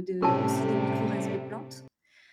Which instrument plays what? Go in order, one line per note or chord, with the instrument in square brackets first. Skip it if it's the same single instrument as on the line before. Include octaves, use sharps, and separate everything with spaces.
[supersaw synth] A2 G3 A3 [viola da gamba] C3 [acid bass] C#4 [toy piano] A#4 A5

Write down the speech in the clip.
aussi des micro-restes de plantes.